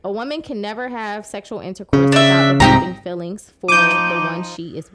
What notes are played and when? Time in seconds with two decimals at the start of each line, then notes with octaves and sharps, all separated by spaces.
1.93 C#3
2.12 D4 E5
2.60 C2 G#2 C3 D#4 G4 A#5
3.68 F3 D#4 D6 G6 D#7